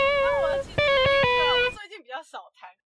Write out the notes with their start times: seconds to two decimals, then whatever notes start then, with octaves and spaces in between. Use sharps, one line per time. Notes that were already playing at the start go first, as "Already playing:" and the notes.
Already playing: C#5
0.78 D5
0.88 C#5
0.97 C5
1.06 C#5
1.24 B4